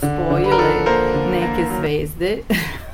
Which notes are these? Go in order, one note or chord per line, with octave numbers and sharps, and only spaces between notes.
D3
D3
B4
A#4
F3 A4 B4
A#3 A#4 C5
D3
A#3
F#3